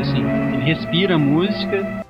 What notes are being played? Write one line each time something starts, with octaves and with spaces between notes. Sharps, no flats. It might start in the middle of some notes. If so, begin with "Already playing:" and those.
Already playing: D2 C#3 F#3 A#3
E5
A#2 G3 A#3 E5
E5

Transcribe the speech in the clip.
assim. Ele respira música.